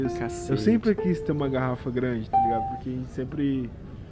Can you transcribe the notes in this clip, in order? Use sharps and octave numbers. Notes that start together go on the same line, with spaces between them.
F4
A4
G5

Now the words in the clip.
Eu, eu sempre quis ter uma garrafa grande, tá ligado? Porque a gente sempre.